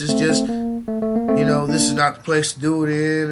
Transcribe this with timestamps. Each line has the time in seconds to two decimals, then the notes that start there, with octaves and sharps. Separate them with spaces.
0.09 A3 C4
0.29 A3 C4
0.49 A#3
0.88 A3
1.02 A3
1.16 A#3
1.28 A3 C4
1.68 A#3 D4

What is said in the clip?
It's just, you know, this is not the place to do it in.